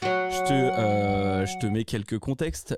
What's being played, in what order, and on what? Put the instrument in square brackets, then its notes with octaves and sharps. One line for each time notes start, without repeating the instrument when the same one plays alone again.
[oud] F#3 F#4 [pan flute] F#5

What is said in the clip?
Je te, euh, je te mets quelques contextes.